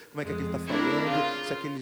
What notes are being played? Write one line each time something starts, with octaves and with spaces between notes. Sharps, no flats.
F2 G#3
A3 C4 D4 E4 A#4
C#3 F4